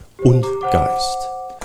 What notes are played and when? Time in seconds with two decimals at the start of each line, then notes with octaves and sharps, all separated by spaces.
0.19 G4 C5
0.43 G4 A#5 D6
0.61 C5 F#5 D6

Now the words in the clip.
und Geist.